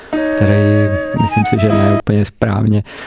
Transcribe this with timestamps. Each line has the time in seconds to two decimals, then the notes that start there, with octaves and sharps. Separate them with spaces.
0.13 D#4 C#5 D#5
1.17 A#5
1.30 G#5
1.43 F#5
1.57 E5
1.70 E4 D#5